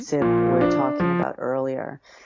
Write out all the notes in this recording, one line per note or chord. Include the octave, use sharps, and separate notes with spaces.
A#2 F3 F4
D4
F3